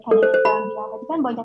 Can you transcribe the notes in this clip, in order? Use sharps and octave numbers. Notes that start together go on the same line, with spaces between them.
A4
C5
C5
B5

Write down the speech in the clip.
Kak Danifa yang bilang tadi kan banyak